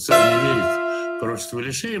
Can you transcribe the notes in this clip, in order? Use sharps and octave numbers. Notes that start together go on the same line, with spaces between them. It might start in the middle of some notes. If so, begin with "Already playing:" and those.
F4 E5